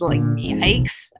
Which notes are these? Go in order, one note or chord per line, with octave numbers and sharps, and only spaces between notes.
A#2 D3
F2 G#2
F1 B1 E2 F3